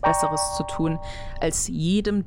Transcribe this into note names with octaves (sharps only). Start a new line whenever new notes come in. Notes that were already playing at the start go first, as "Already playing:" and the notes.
D5 G5 A#5 C#6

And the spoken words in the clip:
Besseres zu tun, als jedem